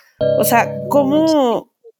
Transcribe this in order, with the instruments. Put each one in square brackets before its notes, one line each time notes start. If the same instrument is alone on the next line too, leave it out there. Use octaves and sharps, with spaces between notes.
[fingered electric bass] G#2 C#3 [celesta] B4 D5 [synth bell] D#5